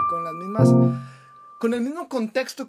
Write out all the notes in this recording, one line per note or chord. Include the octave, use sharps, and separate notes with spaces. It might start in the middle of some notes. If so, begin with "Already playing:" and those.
Already playing: D6
C3 F3 A#3